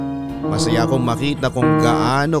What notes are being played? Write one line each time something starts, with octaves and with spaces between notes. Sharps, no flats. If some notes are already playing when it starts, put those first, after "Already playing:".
Already playing: C#3
D#3
E3
E3
D#3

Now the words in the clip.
Masaya akong makita kung gaano